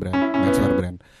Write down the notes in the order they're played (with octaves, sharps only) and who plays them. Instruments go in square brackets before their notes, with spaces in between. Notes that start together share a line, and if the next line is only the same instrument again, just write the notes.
[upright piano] C#4
E4
C#4
B3
B3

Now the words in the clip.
brand, menswear brand.